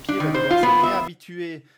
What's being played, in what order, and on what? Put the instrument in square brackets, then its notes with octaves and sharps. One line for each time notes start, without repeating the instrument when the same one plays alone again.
[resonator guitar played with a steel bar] D4
D#3
C5
F4
B3
E5